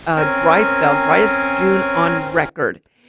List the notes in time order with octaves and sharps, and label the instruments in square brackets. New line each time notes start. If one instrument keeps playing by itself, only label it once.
[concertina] C4 C#4 A#4 G#5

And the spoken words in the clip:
a dry spell, driest June on record.